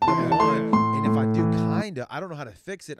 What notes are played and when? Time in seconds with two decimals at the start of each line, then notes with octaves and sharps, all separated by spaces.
0.02 A5
0.08 E3 C6
0.32 A5
0.40 A3 C6
0.73 A2 C6
1.05 A2
1.38 E3